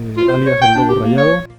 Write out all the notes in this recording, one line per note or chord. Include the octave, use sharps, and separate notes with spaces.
F4
C5
C#5
G5
D4
G4
A#3
C#5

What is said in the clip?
alias el Lobo Rayado.